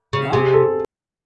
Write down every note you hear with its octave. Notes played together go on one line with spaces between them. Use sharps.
C#3
C3 G#4
A4